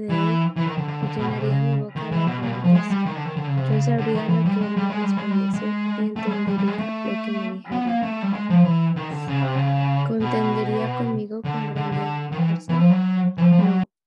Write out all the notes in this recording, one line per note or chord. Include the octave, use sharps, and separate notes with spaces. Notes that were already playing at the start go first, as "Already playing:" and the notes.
E3
E3
D#3
D3
D3
D3
B2
B2
C3
C#3
D#3
E3
B2
A#2
B2
F3
G#3
G3
D#3
D3
D#3
D3
C#3
C3
C#3
D3
D#3
E3
G3
G#3
G3
G#3
G3
G#3
G3
G#3
A3
G3
G#3
G3
G3
G#3
A3
B3
A#3
A3
G3
G#3
F3
E3
D#3
D3
C#3
C3
C#3
B2
D3
D3
D3
D#3
E3
E3
F3
F#3
E3
F3
F3
G3
F#3